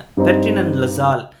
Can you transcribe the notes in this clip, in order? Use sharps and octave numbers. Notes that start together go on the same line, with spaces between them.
G2 G3 C4 D#4